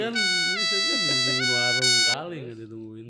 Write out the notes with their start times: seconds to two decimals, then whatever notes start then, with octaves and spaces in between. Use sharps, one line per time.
0.15 F#5
0.57 E5
1.40 F#5
1.82 F#5